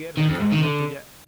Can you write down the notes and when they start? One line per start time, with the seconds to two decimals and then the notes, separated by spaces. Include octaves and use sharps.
0.17 D#3
0.29 F2
0.40 G#2
0.52 D#3
0.63 D3